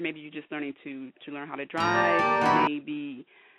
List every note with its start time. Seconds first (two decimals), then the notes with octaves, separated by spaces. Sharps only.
1.77 A2 A#5
1.94 G4 D5 A5
2.19 A#3
2.41 E3 F#3 D#4 E4 F#4 F#5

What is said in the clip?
Maybe you're just learning to to learn how to drive. Maybe